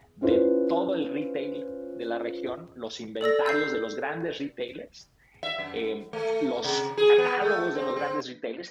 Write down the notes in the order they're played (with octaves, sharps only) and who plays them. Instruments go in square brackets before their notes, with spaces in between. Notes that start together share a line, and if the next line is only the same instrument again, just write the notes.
[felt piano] C#4 E4 F4 B4 C5
[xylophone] A4 D5 E6 A#6
E6 G6 C7
[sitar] E5
F#2
A3
C3
G#4
B3
A3
C4
C4